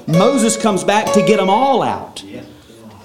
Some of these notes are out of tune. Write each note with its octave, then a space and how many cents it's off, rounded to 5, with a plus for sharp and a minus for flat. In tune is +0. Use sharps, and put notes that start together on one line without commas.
C#5 +5
C#5 +15